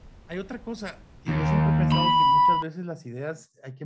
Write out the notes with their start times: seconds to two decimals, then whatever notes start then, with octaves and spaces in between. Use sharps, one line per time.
1.28 D#2
1.92 B5